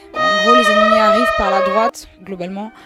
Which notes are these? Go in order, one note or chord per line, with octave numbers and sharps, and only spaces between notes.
D#5
E5
D#5
C#5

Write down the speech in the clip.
En gros, les ennemis arrivent par la droite, globalement,